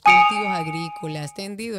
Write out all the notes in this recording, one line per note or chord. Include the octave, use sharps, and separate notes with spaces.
G#5 D#6 C#7 D7 F7